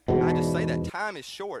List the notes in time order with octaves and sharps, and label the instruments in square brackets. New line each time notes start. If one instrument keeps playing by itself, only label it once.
[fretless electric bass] E2 G#2 B2